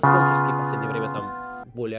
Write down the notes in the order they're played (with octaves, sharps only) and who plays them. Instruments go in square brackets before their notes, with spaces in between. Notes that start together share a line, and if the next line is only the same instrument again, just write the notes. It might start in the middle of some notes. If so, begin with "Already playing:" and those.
[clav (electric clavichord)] C#3 [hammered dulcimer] B3 F4